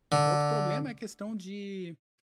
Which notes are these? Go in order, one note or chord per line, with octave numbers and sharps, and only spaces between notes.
D3